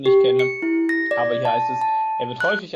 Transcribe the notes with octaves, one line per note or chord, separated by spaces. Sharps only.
G4
C#7
E4
A#6
D5
A5
A5
F#6